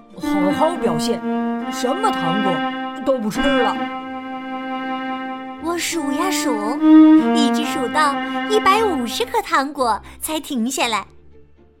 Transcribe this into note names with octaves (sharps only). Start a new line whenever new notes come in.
D4
C4
A#3
A#3
C4
C4
C4
D4
D#4
A#3
C4